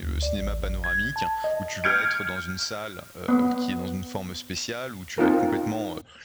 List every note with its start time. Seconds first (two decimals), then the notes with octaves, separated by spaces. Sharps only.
0.03 D2
0.23 D5
0.39 A1
0.84 G#6
1.16 A5
1.44 D#5
1.84 F6 G6 G#6 C#7 D7
3.28 B3
5.18 C4 D#4 F4 A#4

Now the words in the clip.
le cinéma panoramique où tu vas être dans une salle euh, qui est dans une forme spéciale où tu vas être complètement, euh,